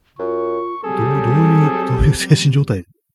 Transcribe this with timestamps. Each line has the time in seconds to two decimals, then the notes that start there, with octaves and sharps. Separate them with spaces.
0.19 F#2 F4 C#6
0.84 F#3 G3 C4 G#4 A4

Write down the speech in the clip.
どう、どういう、 どういう精神状態